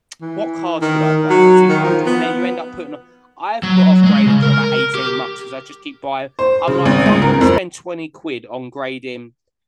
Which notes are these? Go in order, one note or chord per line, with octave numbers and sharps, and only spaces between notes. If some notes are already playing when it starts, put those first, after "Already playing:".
E3
D#3
F#3
D#3
F3
B3
F#3
G#3
C#3
A#4
G4
C5
C#3
G#1
C#2
A#4
F2